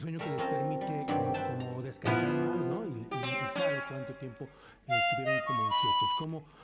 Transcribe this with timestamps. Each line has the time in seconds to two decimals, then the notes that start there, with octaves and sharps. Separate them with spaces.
0.19 G3 A3 A#4 E5 F5
0.38 F3 C4 C#4 A#4 D#5 A5
0.81 G3
1.08 G2 D#3 F#3 C4 G4 D5
1.34 B4 C5 E5 G5 A5
1.60 A#5
2.05 F3 B3 E4
3.11 G4
3.23 C4
3.55 C#4
4.89 F5
5.25 D#5
5.46 C#6
5.70 B5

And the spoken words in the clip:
sueño que les permite como, como descansar más, ¿no? Y, sabe cuánto tiempo eh, estuvieron como inquietos. Como